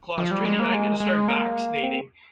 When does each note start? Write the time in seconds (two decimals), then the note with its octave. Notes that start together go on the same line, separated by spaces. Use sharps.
0.18 F3
0.31 G3
0.45 G#3
0.60 A#3
0.73 G#3
1.00 G#3
1.28 A#3
1.83 C4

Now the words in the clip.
Clostridia, I'm going to start vaccinating